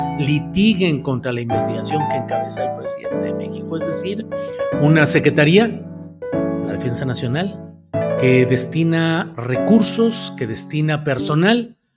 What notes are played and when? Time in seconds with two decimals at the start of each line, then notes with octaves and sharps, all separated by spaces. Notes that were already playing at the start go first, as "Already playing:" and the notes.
Already playing: E2 C#3 E3 F#5 A5
1.50 A2 E3 G3 C#4 E4 E5 G5
1.90 G5
2.00 A5
2.09 E5 G5
2.31 E5 G5
2.57 D5 F#5
2.84 C#5
3.04 C#5
3.11 G2 E3 A3 D4 B4 D5
3.81 C#5
3.91 B4
4.32 C#5
4.48 B4
4.59 C#5
4.72 F#2 E3 B3 D4 B4 D5
6.22 B4
6.32 F#2 E3 A3 C#4 E4 C#5
7.93 A2 E3 A3 E5
8.01 D5
8.10 C#5
8.18 B4 D5
9.55 C#3 F#3 C#4 C#5 E5
11.17 D3 G3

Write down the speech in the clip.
litiguen contra la investigación que encabeza el presidente de México. Es decir, una secretaría, la Defensa Nacional, que destina recursos, que destina personal